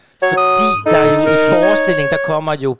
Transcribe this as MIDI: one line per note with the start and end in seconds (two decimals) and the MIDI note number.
0.23 0.70 54
0.23 0.33 73
0.37 0.78 87
0.86 1.98 63
0.86 1.16 69
1.26 1.53 70
1.63 2.37 73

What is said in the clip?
Fordi Nå, der jo i sidst. forestillingen, der kommer jo